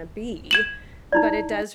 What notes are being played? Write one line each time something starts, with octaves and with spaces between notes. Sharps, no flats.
G#6 E7 F#7
D#4 E4 D5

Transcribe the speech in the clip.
to be. But it does